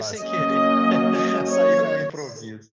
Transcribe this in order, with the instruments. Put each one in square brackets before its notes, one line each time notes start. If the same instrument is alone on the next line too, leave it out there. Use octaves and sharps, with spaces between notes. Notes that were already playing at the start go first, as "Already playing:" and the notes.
[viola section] F#3 A#3 C#4 D#5
C#5